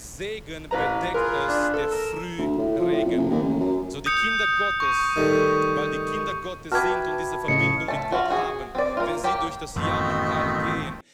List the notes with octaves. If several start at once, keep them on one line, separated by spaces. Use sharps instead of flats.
A1 B4 A#5
F4 G#4 A#4 B4
D4
A4
A#4 E6
D2
A2
F3
A2
F2
F#1
D#2
A1
F#2
D#6 G6 C#7
C#6
D#3 G3 A3
F#4 B4 E5 G5 A5 D6 F6 G#6
A2 C#3 D#5 C#6 C#7
A3 A5
F4 F#4
F#4 G#4
C4 D5
A#3 F4
A#3 G4 G5
A1 F#2 B2 D#3 A3 C4